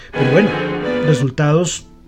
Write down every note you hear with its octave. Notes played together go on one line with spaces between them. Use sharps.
D#3 G3 B3 G#4 B4 G#5
D3 F3 C4 F#4 G#4
A#3 B3 B4 D5